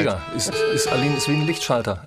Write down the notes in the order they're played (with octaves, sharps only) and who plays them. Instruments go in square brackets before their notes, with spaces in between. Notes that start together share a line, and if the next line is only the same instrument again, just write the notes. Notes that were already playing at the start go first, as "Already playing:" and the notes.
[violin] E4 E5
[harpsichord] G#4 A4 [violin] G6
[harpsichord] G#4 F#5 D6 [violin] A#5 D#7